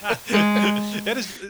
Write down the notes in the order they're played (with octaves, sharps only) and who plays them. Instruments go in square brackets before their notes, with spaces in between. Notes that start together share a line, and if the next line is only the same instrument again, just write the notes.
[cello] G#3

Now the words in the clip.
ja, das